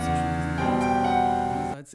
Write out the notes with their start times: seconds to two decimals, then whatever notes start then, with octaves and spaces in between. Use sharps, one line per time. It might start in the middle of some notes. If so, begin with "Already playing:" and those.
Already playing: E2 C#3 E3 D5 F#5
0.58 B2 G3 C4 G5
0.81 G5
1.04 F#5